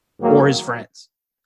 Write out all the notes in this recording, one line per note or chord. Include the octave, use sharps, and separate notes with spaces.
G#2 D#3 F#3 A#3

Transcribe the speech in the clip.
or his friends.